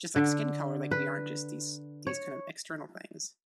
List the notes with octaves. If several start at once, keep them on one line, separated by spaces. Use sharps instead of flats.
D3
B4
C#5